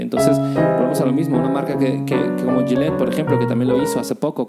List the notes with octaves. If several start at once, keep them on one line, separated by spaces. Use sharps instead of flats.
C#3 E5
E3 G3 C4 D#5
C#3
E3 G3 C4
C#3
F#3 B3 D4
C#3 D5
C#5
F#3 B3 D4
C5
B2 A#4
G#3 C#4 B4
A#4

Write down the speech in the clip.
Entonces, volvemos a lo mismo. Una marca que, que, que como Gillette, por ejemplo, que también lo hizo hace poco